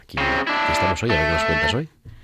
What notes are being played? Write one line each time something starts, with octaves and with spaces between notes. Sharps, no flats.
C#3 C4
D4 E4
A3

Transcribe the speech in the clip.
aquí, aquí estamos hoy, a ver qué nos cuentas hoy.